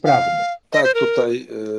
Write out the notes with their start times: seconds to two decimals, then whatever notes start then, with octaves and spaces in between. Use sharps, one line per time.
0.05 F5
0.73 D#5
0.84 C5
0.94 A#4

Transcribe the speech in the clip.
prawnych. Tak, tutaj